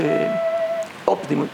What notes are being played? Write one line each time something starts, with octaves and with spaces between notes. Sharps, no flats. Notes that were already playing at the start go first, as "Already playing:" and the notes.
E5